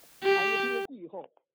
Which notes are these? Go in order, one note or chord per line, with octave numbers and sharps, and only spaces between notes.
G4